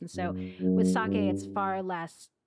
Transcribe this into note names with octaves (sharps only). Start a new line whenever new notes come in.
F#2
F#2
G2